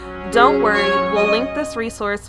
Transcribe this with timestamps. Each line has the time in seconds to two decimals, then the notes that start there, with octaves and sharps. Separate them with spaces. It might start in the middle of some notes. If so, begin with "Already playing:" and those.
Already playing: F#3 C#4
0.32 G#4
0.74 C#5
1.16 D#5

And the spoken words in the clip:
don't worry, we'll link this resource